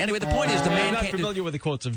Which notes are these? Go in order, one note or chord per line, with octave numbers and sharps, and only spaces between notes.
D3
C#3 E3
E3 G3